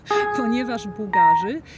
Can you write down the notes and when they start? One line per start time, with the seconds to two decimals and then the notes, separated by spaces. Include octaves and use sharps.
0.11 G#4
1.13 A#5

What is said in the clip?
ponieważ Bułgarzy,